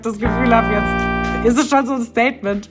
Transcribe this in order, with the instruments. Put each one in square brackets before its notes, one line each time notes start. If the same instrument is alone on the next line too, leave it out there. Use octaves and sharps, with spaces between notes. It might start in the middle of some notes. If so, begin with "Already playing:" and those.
[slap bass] A#1 [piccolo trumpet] G4